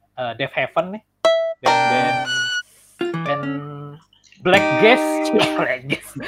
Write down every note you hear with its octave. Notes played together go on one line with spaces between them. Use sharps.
E5
D4 A#4 G5
F#6
F4
E3
D5
C#4
D#4 G4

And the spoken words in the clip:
eh, Death Heaven nih. Band-band band Black Gas, Black Gas.